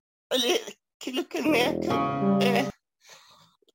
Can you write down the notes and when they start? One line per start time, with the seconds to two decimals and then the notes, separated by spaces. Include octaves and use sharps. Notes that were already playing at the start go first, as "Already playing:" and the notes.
1.44 E1
1.90 C#3
2.21 G3